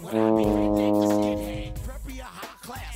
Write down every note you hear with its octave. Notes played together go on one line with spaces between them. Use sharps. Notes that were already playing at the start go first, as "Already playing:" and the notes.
A2
G#2